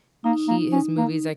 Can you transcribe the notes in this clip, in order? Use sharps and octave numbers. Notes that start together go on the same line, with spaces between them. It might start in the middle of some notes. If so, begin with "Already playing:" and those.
A#3 D#4
A#3
C#4
A#3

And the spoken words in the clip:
he his movies I